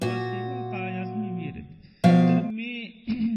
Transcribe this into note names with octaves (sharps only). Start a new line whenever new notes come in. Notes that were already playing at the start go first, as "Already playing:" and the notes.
A#2 F#4
B2 F3 F5